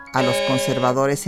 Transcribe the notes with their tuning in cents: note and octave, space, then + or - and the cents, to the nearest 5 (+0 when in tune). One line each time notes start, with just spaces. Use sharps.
G#3 -45 C#5 -10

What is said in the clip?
a los conservadores